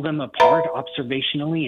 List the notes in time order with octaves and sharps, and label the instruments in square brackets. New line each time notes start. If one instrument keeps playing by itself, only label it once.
[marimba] B4 E5 A#5 B5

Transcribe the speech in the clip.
them apart observationally,